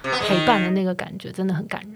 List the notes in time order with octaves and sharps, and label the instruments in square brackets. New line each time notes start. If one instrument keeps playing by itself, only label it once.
[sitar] C3
B3
G#3
D#3